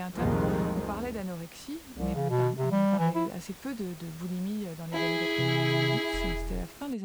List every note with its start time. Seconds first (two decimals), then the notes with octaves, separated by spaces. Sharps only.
0.15 C2 F2 A#2 D#3 F3 G#3
1.97 C2
2.15 C#3
2.29 B2
2.58 C3
2.71 G3
2.99 E3
3.15 E4
4.92 E4 G#4
5.39 C3
6.13 E1